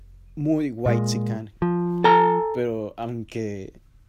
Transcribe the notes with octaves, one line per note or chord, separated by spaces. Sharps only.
A#2 G#3
F3
A4 G#5 A#5